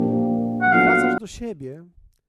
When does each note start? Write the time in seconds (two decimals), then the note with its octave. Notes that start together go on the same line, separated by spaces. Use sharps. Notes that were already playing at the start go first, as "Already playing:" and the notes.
Already playing: A#2 F3 A#3 D4 G4
0.62 F#5
0.72 F#3 B3 D4 F4 A4 F5